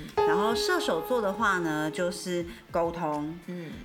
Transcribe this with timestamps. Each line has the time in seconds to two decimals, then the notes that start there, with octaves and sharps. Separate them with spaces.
0.17 G#4 A5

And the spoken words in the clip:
然后射手座的话呢，就是沟通，嗯。